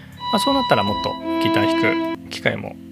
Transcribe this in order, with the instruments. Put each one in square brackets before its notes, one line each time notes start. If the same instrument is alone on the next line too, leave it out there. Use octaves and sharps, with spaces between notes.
[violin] B5
E4